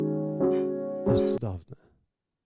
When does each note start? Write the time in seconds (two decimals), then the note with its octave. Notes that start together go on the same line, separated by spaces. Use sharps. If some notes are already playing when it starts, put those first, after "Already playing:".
Already playing: D#3 G#3 C#4 F#4
0.40 G#3 C#4 F#4
1.06 G#3 C#4 F#4